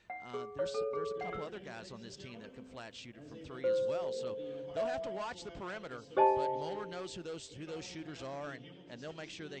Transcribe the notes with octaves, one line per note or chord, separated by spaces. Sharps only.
F#5
G#4
C#5
A4
G#4
F#5
E6
C5
E5
G4 C5 D#5 G#5 A5